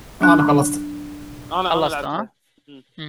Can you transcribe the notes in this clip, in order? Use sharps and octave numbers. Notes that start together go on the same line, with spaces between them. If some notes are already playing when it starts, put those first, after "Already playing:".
F#3 D4 F#6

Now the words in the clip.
أنا خلصت أنا أنا خلصت. ها؟